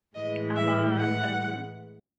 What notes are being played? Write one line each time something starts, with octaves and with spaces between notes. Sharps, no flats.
A2 E3 G#3 D#5
E5
F#5